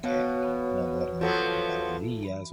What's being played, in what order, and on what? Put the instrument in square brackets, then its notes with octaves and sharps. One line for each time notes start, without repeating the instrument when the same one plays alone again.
[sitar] B2 [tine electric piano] B3 F5 [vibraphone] F#4 C#5
[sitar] F3 F#3 B3 [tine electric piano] F4 A4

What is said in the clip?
que no duermen por un par de días